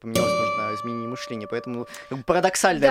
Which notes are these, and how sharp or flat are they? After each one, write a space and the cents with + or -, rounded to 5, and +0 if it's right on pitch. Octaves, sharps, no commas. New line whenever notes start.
D5 -15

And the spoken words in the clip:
поменялась, нужно изменение мышления. Поэтому парадоксальная,